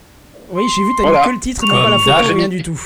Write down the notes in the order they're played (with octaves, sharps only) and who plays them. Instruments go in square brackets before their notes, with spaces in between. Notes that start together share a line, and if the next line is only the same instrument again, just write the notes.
[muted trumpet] C6
[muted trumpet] C#6 [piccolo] F7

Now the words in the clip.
Oui, j'ai vu, t'as Voilà. mis que le titre, mais Comme pas la photo, rien mis- du tout.